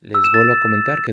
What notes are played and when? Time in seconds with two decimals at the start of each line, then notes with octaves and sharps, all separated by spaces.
0.15 E6
0.24 E7
0.34 A6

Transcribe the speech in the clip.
Les vuelvo a comentar que